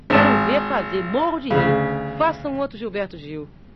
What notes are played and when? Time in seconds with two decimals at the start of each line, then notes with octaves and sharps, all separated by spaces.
0.10 G#1 A5
1.50 D2 C#3